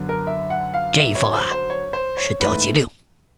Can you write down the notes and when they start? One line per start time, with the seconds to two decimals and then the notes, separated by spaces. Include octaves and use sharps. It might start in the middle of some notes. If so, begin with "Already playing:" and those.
Already playing: F#2 D3 F#3 B3
0.09 A#4
0.27 E5
0.50 F#5
0.74 F5
0.98 E5
1.15 C#5
1.34 C5
1.51 C5
1.70 C#5
1.93 C5
2.17 C#5
2.40 G#2 E3 A3 B4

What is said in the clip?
这一封啊，是调集令，